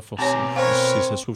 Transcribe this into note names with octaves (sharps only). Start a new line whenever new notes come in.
B2 C4 G4 C#5 G#5 A#5
C4 A#4 B4 C#5 F5